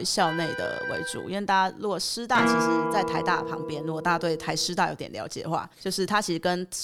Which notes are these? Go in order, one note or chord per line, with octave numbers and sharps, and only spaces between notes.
B4 G5
E3 A#3